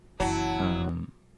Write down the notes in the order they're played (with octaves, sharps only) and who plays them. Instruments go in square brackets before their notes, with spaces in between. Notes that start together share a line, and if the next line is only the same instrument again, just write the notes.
[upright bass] F#1 E3 [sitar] F#3 [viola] E4 [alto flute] A5